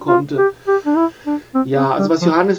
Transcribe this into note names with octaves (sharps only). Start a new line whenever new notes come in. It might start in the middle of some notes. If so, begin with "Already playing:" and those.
F4
G4
G4
D4
E4
D4
C4
C4
G3
F3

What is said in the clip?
konnte. Ja, also was Johannes